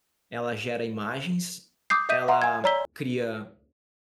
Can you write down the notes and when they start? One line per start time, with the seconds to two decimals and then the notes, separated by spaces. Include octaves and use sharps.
1.90 D6 D#6 G6 C7
2.09 D#5 E5 D#6 G6 B6 D#7
2.28 E5 F#5 A#5 C6
2.42 G#5 G#6
2.64 C#5 D5 A#5 E6 B6 G7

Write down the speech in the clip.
ela gera imagens, ela cria